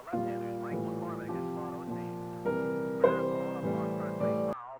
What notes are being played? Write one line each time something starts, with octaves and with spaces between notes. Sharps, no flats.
A#2 G3 F4
A2 E3 G3
C3 F3 G4
A#2 F3
C3 E3 G3 A#4
C3 E3 G3 C5
A2 E3 G3
A2 E3 G3 D5